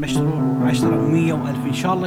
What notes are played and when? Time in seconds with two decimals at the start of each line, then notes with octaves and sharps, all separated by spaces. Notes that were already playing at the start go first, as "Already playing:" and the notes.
0.08 C3
0.15 D3
0.38 C3
0.60 B2
0.82 A2